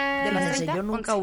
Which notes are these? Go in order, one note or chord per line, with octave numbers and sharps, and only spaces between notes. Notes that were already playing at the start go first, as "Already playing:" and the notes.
Already playing: C#4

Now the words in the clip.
De las Fíjense, 30, yo nunca 11.